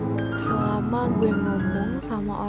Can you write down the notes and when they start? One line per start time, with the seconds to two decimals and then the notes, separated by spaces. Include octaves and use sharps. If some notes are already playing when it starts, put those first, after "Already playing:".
Already playing: A2 E3 G#3 C4
0.18 G6
0.32 F6
0.46 E2 B2 G#3 B3 D#6
0.60 E6
1.03 F#2 C#3 E3 G#3
1.31 F6
1.46 F#6
1.60 E2 C#3 F#3 G#6
1.74 G6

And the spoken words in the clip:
selama gue ngomong sama